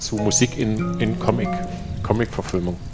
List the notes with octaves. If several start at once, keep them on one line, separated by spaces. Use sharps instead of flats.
B2 E3 B4 D#5 G#5
G#2 F3 C#4 D#6 F6 D7
F#3 G#3
F5 D6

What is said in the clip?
zu Musik in, in Comic. Comic-Verfilmung.